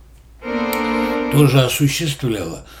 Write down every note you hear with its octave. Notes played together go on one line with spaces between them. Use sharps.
A#3 B3 D4 A4 A#4 C5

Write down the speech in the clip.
тоже осуществляла.